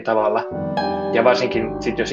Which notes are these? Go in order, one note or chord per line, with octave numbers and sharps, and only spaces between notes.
F#4 D5
F2 D#3 G3 B3
D4 D#4 G4 G5 G#5 G6
G#1 F#3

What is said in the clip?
tavalla. Ja varsinkin sit, jos